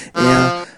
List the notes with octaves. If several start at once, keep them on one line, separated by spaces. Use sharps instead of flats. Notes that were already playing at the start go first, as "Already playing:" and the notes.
F3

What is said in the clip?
Er